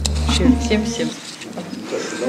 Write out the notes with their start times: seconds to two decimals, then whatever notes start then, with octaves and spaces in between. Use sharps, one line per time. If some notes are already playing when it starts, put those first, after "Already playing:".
Already playing: D2
0.15 A#3